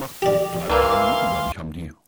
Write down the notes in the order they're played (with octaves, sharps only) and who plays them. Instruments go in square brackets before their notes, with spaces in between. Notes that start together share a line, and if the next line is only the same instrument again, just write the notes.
[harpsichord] G4 D5
[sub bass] C#2 [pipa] E3 A#3 E5 [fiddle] F5 C6